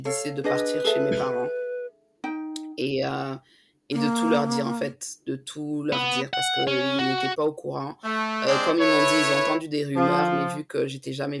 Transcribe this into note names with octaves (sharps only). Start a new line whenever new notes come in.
A4 C#5 F5
D4 G#4 B4 D#5
G#4 A4 E5
D#4 G5
A#3
B3
F#5
C#4
F#4
A3
G#3 C4 D4 C5 D5
E4 A4 B4 C#5
F3